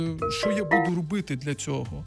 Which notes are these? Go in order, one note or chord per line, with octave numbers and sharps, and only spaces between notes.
A#4
F#4 B4 D5
E4 F4 A#4 F5 F#5